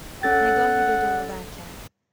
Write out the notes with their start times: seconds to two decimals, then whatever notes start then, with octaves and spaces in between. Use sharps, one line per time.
0.23 C#4 A4 F#5 A6